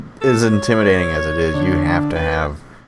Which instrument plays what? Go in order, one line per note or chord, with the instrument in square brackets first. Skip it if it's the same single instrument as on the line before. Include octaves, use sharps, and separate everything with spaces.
[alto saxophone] A4
C#5
[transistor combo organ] D3 D4
[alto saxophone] B4 [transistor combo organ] G5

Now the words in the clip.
is intimidating as it is. You have to have